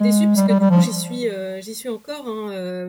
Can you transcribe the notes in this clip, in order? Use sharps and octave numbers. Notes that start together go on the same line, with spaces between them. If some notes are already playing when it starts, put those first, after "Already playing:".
Already playing: G#3
G3
G3
G3
F3